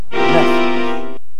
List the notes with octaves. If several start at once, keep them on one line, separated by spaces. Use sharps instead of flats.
B3 C4 E4 F4 G4 A#4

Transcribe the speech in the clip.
message.